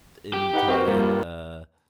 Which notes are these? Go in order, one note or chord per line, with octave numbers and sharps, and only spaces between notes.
G4
D#4 B4 F#5
C4 F#4 A#4
G2 A#3 F4